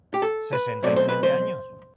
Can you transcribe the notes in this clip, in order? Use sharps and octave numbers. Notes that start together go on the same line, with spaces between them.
G4
A4
B4
B2 F#3 A3 C4 D5
C5
B4
C5